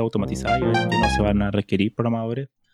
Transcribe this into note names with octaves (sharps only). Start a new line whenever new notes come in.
C2
F5
A#2 F3
G5
A#5
C2 G#5